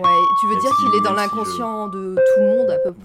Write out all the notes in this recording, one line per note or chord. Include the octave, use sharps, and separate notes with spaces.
C#6
D6
D6
C5